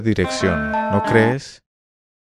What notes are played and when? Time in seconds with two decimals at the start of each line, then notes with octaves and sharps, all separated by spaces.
0.24 C4 D#5
0.41 A3
0.74 A5
1.04 G#3 D4